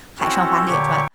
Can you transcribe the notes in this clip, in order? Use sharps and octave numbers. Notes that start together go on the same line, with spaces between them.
C4 C#4 E4 F#4 A4
A#2 D3 G4 C#5 C#6 D6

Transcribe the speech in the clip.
《海上花列传》。